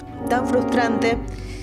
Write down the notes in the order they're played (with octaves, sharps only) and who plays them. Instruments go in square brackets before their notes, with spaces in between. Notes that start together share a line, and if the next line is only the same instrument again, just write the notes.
[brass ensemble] A#3 C4 C#4 G4 G#4 A#4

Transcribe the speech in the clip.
tan frustrante